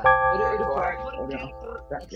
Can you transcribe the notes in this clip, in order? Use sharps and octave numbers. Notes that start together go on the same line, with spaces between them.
C2 C5 G5 A5 D6 G#6